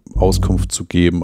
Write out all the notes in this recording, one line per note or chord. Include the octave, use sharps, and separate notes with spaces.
G#1 F#2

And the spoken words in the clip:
Auskunft zu geben.